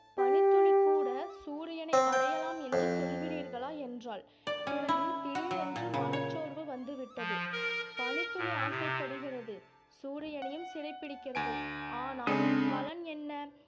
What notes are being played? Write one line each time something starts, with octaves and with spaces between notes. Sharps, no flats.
G4
C4
G5
F2
D5
C#4
E4
F#4
F#3
A#2
C#3
C#5
F3
A#4
A#4
A2
C3
F#5
D2 G#5 D7
C#3 G#3 C4 D4 A4 D#6